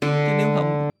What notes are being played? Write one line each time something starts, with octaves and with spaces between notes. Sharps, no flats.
D3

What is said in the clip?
Chứ nếu không